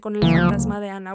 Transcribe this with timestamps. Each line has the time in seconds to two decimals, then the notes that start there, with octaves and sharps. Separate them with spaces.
0.22 D2 C#3 E3 F#3 A#3
0.38 F3